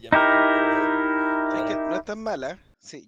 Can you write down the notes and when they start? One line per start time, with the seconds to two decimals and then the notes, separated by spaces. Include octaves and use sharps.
0.13 D#4 E4 G4 A#4